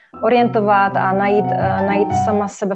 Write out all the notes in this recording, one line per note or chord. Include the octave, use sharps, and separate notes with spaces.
E2 E6
C3 F#3
E2
C3 F#3
E2 G5
F#5
C3 F#3
F#5
G2 G5
A5
D#3 F#3
G5
G2 F#5
G5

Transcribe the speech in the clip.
orientovat a najít, uh, najít sama sebe